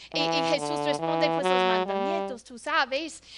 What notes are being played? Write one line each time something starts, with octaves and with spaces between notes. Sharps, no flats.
E3
D3
E3
F#3
G3